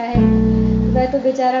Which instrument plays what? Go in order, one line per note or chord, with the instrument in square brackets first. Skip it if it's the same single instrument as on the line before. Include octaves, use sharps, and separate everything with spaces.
[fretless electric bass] B1 A3